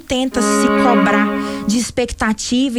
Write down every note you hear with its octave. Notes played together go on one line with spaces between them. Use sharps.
G#3 C#4